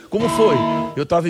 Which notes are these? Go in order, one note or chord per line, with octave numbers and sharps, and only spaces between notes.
D#2 E4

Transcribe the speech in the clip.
Como foi? Eu estava